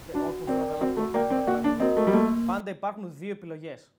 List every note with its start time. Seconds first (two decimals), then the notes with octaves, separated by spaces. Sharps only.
0.14 D4 F#4
0.47 C4 A#4 D5 G5
0.81 C4 F#4
0.97 A3
1.14 A#3 A#4 D5 G5
1.30 C4
1.47 A#3 F#4
1.64 D4
1.80 C4 F#4 A#4 D#5
1.97 A3
2.07 G3
2.13 A3 A#3